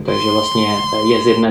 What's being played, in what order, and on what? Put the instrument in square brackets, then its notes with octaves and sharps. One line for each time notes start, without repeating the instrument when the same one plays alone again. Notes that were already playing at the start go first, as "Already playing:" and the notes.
[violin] C6